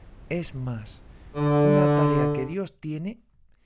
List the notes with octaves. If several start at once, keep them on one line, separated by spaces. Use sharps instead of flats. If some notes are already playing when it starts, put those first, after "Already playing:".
D3